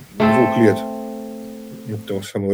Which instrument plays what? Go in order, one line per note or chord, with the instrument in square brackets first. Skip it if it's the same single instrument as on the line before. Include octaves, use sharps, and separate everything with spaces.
[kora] A3 C4 A4